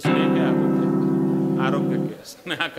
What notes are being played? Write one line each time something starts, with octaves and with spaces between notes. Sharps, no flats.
D3 E3 F#3 G3 C4